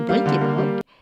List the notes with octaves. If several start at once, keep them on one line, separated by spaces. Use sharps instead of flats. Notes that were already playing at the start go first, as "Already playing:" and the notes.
Already playing: A#3
G3 F5
D3
A#3
G3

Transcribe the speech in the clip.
bric et broc,